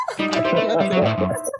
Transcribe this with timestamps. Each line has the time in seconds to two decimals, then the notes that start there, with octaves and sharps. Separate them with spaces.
0.19 G3 D#4
0.31 G3
0.36 E4
0.44 G3 C5
0.52 A3 B4
0.80 G3
0.93 F#3
1.02 G2
1.05 A2
1.18 F#2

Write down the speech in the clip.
ya sé.